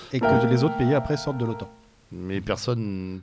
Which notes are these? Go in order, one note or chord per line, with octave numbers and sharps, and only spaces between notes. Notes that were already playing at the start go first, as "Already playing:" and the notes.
A3 A#3 A#4 E5 G5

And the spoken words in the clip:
Et que Oui. les autres pays après sortent de l'OTAN. Mais personne.